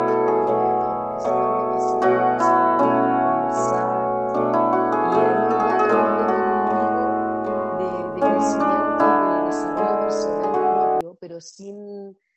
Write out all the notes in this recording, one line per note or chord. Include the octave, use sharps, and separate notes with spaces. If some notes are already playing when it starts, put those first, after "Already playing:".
Already playing: B2 F#3 A3 E4
A4
G#4
B2 F#3 A3
B2 F#3 A3
B2 F#3 A3 F#4
E4
B2 A3 C#4
B2 A3
B2 A3 D4
E4
F#4
G#4
B2 A3 G#4
A4
G#4
F#4
G#4
A2 G#3 A4
F#4
A2 G#3
A2 G#3
A2 G#3 C#4
D4
D3 G#3 E4
D3 G#3
G#4
D3 G#3 F#4